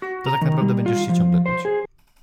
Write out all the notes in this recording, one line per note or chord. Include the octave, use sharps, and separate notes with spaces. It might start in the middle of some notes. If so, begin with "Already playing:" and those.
F#4
A#5
D#3
G3
F4
F3
C5
G#4